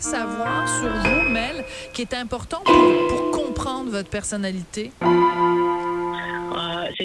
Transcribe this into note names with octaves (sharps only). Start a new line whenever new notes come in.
A#3 D#4
A#2 D#4 C5
F#1 E4
C5 D#7
D#4 F4 B4 E5 B5 C6
F3 F4 B5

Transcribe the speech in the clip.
savoir sur vous, Mel, qui est important pour pour comprendre votre personnalité? Euh, c'est